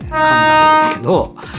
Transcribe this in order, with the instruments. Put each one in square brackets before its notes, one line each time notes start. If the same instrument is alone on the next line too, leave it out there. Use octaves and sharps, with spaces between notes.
[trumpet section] D#4